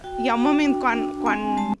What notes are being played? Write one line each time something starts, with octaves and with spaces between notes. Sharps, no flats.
F#4 G5
F#4
D4
D4
C4 G#5
G#3 A5